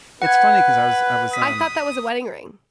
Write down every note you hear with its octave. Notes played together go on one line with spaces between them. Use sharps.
B4 F#5 G#6
D#6 B6